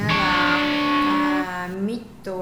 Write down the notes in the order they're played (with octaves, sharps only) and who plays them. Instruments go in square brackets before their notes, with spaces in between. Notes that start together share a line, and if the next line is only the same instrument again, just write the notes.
[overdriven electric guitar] D4 C#5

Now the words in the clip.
ära äh,, mitu